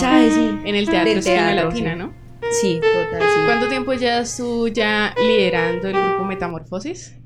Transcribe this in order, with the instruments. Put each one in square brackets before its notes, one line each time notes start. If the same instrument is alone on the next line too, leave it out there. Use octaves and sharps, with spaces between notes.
[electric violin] D#4
E4
F4
A#4
A4
G#4
C5
B4
A#4
G4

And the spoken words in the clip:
en el teatro, Esquina Latina, ¿no? Sí, total, sí. ¿Cuánto tiempo ya tú ya liderando el grupo Metamorfosis?